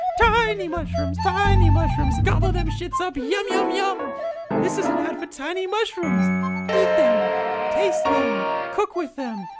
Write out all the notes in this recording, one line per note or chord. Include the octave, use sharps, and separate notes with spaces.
E3
F2
F#1
E1 F2
D2
F#1 G#2
C4 E4 F#4 A4
C#5
C3 D#3 G#3 C4 G#4 A4
D4 E4 F4 G#4 E5 A#5
F#2 C#7
G2 A#3 A4 C5 D#5
C#4 F4 G4 A#4 A#5 C#6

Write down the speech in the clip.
Tiny mushrooms, tiny mushrooms, gobble them shits up, yum yum yum. This is an ad for tiny mushrooms. Eat them, taste them, cook with them.